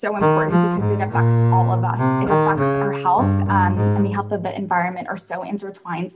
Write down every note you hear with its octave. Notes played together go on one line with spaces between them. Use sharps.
D#3
F3
G#2
A#2
C3
D#3
C#3
G2
G2
G#2